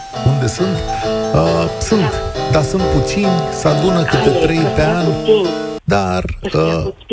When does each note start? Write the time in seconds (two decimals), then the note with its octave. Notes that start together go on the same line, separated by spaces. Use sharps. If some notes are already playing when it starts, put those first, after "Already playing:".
Already playing: G5
0.13 B2 A3
0.58 A2 E3 A3
0.75 F#5
0.88 G5
1.01 A2 E3 A3 A5
1.23 G5
1.46 A2 E3 G3 A4
1.68 G4
1.90 A2 E3 G3 F#4
2.12 E4
2.35 C3 D#3 G3 D#4
2.79 C3 D#3 G3 C4
3.23 C3 F#3 A3 C4
3.67 C3 F#3 A3 D#4
3.90 E4
4.12 C3 F#3 A3 F#4
4.33 G4
4.56 C3 F#3 A3
5.00 D#3 A3
5.44 D#3 A3 B4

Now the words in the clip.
Unde sunt? Uh, sunt. Da. Dar sunt puțini, se adună câte Aia, trei pe an. Puțini. Dar uh,